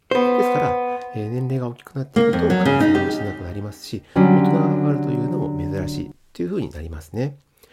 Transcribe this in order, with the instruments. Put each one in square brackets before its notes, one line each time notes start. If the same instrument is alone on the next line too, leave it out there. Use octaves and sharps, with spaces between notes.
[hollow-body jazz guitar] B3 C5
[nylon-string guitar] A#3
F2
F#3
C#3
D#4
G4
D3 F#3 G3 C#4 G4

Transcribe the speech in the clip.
ですから、えー、年齢が大きくなっていくと感染はしなくなりますし、大人がかかるというのも珍しいというふうになりますね。